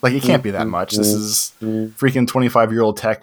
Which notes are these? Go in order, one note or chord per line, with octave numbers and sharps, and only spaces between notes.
B2
A2
G#2
A2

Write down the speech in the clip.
Like it can't be that much. This is freaking 25 year old tech.